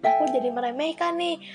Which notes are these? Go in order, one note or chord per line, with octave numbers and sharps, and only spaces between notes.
A4 E5 G5 G#5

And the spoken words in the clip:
Aku jadi meremehkan nih.